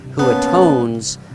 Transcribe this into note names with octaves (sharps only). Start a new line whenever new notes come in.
A#3 B3 C#4 A5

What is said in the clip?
who atones